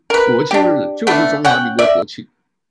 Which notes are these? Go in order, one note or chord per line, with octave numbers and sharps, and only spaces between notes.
A#4 B4
D4 G4
A3 B3 D4
C#4 F#5 G5
D5 E5